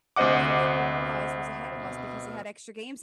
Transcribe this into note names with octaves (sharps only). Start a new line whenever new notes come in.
D2 C3 C5 D#5 F#5 D6